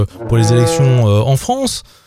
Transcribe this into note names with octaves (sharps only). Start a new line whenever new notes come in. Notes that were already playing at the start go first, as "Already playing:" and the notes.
F#2
A#2
A2
F#2
E3